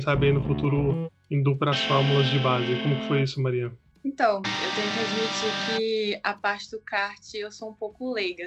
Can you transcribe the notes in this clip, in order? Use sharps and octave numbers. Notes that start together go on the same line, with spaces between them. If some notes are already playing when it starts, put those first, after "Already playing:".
A#1
A1
D2
C3
B1
E3
A3 C4
G3 D#4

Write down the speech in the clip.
sabe aí no futuro indo para as fórmulas de base. Como que foi isso, Maria? Então, eu tenho que admitir que a parte do kart eu sou um pouco leiga,